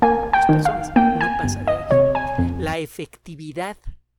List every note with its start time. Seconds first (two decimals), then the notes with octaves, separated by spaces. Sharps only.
0.02 A#3 G#5
0.33 G5
0.49 D#3
0.65 F5
0.96 A#3 G5
1.21 G#5
1.43 G1
1.67 D#5
1.91 C3 C#5
2.15 G#5
2.38 F2